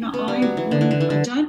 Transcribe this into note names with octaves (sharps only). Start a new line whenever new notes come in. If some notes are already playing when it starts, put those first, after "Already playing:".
Already playing: C#4
B3
G3
F#3
E3
D3
E3
D3
E3
D3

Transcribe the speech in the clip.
know, I wouldn't, I don't